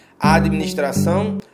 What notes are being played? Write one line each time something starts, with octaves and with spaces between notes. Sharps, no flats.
D2 D3 G3
F#3
G2 D3 G3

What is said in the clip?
a administração